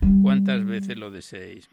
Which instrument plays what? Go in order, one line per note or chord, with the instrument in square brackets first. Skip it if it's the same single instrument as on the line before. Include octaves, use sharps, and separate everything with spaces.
[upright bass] G3